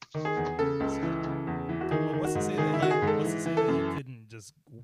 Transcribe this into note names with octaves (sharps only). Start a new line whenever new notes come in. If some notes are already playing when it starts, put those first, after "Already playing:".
D#3
G#4
E2
C#3 A4
C#2
E3
C#3
E2
E3
F#4
D#3 G#4
D#3
F#4
G#2
D#3 G#4
E4
D#3 F#4
G#4
G#2
A4
E3
E3
A4
F#2